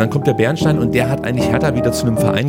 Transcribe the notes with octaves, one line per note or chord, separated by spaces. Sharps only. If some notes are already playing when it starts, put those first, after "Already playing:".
Already playing: G#2 F3 G#3 F#5
G5
D#2 D#3 G3
E5
D#2 D#3 G3 D5
D#5
D3 G3 D5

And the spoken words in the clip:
dann kommt der Bernstein und der hat eigentlich Hertha wieder zu einem Verein